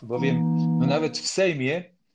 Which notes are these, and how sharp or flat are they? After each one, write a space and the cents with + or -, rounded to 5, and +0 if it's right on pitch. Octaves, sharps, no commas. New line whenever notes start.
E3 +0 A#3 +40 D#4 +0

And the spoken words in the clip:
bowiem no nawet w Sejmie